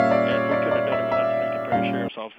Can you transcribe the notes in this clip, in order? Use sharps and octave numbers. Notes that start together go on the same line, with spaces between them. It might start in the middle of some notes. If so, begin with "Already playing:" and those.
Already playing: A#2 G3 A#3 C#4 C#5 E5 F5
D5
C#5
D5
D5
E5
E5
A#2 G3 C#4 F5